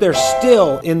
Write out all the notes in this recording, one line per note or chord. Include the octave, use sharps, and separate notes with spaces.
C5 E5 G5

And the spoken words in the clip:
they're still in